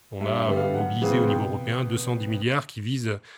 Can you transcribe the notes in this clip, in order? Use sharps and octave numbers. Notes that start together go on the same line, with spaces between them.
G2 E5
E5
D3 G3 B3
F5
F#2 F#5
C#3 E3 G#3 C4
B2 G5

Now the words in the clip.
On a euh, mobilisé au niveau européen 210 milliards qui visent